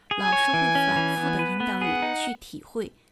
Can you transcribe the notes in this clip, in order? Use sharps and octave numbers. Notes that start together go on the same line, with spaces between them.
G#4
G#5
C#5
E3
C#4
E3
B3
B4
B3
G#4 F#5
D#4